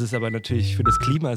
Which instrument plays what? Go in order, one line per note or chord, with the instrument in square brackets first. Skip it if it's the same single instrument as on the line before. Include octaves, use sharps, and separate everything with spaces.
[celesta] B6
[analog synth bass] G2
[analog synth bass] A#1 [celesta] E6
[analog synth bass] B2